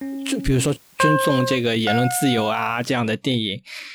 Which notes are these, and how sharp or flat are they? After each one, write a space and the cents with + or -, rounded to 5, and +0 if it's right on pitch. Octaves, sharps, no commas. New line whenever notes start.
C#4 -25
C5 +25
F#5 -45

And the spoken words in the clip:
就比如说尊重这个言论自由啊这样的电影，